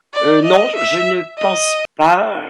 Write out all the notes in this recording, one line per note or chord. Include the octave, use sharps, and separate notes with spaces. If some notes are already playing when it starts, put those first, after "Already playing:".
D5
D#5
E5
D#5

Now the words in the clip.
Non, je ne pense pas.